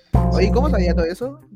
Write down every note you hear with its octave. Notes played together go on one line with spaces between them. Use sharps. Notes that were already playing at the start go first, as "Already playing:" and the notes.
B1 F3